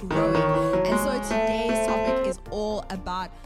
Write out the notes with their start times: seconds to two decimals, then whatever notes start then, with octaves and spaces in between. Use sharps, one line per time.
0.11 D#3
0.15 E3 C#5
0.35 D#3
0.54 E3
0.73 F#3
0.92 G#3
1.31 A3
1.69 A3 C5
1.88 A3
2.07 C4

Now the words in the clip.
growing. And so today's topic is all about